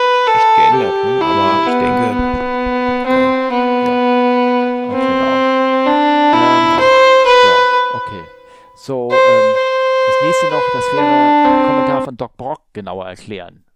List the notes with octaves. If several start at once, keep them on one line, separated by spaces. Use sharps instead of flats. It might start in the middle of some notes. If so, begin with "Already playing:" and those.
Already playing: B4
A4
G4
E4
B3
B3
C4
B3
C4
D4
E4
C5
B4
C5
C5
B4
D4
C4